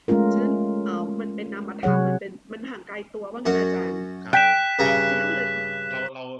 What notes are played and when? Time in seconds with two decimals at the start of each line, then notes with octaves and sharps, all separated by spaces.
0.08 G#3 A3 C#4 F4 A#4
1.83 C3 F#3 G#4 C#5 F#5
3.46 F#2 F#4
4.33 G5 F#6 B6 E7
4.79 G2 C#3 A#5